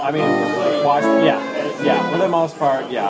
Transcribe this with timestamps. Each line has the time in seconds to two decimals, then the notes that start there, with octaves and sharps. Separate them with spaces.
0.17 A#2 G3 B3 D4 F4 D#5
0.58 D5
0.98 A3 C#4 E4 C#5
1.40 C5
1.79 F3 G#3 B3 B4